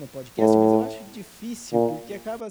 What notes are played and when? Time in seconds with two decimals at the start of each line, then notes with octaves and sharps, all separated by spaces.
0.39 A2
1.73 A#2